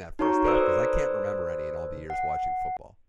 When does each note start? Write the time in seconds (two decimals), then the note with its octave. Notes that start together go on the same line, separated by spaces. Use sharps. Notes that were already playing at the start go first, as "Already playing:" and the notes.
0.19 D#4 F#4 C#5 A#5 C#6
0.44 A4 B4 C5 D5 D#6 E6
2.10 F#5